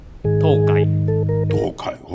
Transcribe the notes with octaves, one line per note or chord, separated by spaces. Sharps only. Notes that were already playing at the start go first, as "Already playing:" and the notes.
G#2 D#3 G#4
A4
A#4
A#4